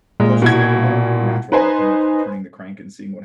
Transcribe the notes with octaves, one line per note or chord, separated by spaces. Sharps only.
A#2 G#3
B2 E4 G#6
D#4 B4 C5 G#5